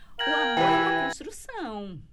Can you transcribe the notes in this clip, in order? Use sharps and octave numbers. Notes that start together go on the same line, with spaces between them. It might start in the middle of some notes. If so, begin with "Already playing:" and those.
A#4 F5 G5 G#6 A#6 F#7
E3 E4 G4 B4 G5